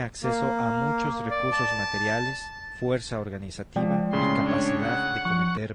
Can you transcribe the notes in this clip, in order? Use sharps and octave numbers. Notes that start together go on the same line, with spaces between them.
A#3
D5
A5
F3 G#3 D5 G5
A2 C#3 C6
D4 C#5
F#5
F3 C#6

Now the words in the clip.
acceso a muchos recursos materiales, fuerza organizativa y capacidad de cometer